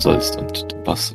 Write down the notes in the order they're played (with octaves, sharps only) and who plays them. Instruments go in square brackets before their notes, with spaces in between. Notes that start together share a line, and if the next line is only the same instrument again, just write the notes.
[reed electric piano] D#4 G#4